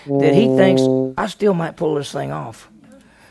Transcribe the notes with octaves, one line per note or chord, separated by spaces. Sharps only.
C#3
C3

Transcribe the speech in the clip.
that he thinks I still might pull this thing off.